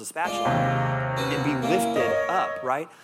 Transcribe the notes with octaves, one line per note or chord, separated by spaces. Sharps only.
G#3 D4 F4
D#2 C3
C#4 F#4 B4
A#3 C#4 E4
A#4 C#5 D#5